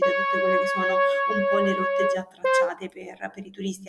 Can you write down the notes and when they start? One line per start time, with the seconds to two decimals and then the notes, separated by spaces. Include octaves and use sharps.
0.02 C#5
0.82 C#5
2.44 C5